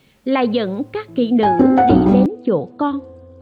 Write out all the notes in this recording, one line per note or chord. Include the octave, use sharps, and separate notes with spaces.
G#5
C4
F#5
B1
G3